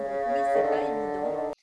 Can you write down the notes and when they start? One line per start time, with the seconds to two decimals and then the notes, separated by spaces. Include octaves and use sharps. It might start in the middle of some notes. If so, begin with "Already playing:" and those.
Already playing: C#3
0.55 D#3
0.63 D3
1.24 D#3
1.35 D3